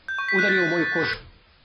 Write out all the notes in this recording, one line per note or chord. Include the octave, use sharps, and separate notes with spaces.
G6
C#6
B6
F#6
A6